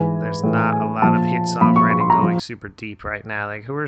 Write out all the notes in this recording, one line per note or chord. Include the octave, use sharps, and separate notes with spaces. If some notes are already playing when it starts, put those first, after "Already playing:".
Already playing: G#2 E3 G#5
A2 E3
G#5
A#2 F3 A5
A#2 F3 B5
C#6
C#6
C6
A#5
F3